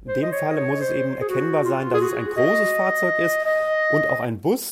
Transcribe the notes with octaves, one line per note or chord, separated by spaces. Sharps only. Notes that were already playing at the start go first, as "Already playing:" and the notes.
C5
D#5
C#5
D#5
C#5
C5
G#4
F#4
F4
G#4
F#4
D#5
D#5